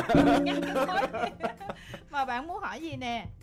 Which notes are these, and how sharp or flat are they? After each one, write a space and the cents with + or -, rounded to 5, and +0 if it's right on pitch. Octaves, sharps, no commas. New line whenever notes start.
F3 +0 C#4 +45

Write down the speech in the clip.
Nhắc cái nói. Mà bạn muốn hỏi gì nè?